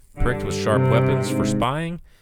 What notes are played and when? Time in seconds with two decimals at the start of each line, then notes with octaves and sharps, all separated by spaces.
0.17 G2 D3
0.71 C3
1.24 G#2